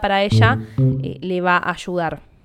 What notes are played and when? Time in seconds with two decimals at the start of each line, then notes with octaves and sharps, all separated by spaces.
0.32 A2
0.78 C3